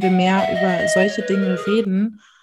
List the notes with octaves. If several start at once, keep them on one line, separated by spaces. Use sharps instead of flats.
F#5
F#5
E5
D#5
E5
D#5
C#5
B4
A#4
B4
G#4
A#4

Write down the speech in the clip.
wir mehr über solche Dinge reden